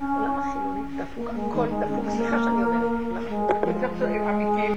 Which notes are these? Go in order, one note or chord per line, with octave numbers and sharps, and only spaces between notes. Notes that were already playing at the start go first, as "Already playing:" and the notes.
Already playing: C#4
A#3
G#3
D#3
G#3
C#4
A#3
G#3
A#3
G#3
F3
G#3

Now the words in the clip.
עולם החילוני דפוק, הכל דפוק. סליחה שאני אומרת, עולם החילוני. יותר אמיתיים